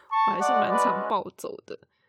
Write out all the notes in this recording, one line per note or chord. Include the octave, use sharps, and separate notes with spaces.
A5 C#6
G#3 C#4 F#4 D5 F#5
B4 D5